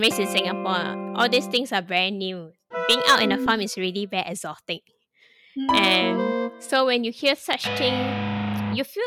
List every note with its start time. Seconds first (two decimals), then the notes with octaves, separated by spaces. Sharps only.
0.11 G3 F4 C5
2.74 B4 E5
5.69 E4 D5 B5
6.01 A#3
6.18 C5
7.65 G#2 B4